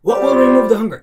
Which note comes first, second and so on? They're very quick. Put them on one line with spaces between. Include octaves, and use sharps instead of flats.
G4 G3 C5 F4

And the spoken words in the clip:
What will remove the hunger?